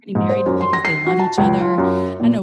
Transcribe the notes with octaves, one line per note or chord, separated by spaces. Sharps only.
G#2
C5
F#2
C6
A#6
C7
F#4
A5
C#2
F4
F#2
A#2